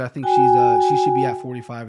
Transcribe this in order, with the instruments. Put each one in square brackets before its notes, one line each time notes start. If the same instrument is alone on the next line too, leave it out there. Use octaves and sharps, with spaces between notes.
[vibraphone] F#4 G5 G#5